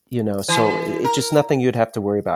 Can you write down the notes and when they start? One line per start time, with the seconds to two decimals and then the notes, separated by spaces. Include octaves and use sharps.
0.48 E3
1.04 A#4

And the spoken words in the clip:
you know, so it's just nothing you'd have to worry about.